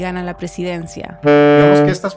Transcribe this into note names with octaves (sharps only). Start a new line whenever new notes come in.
D3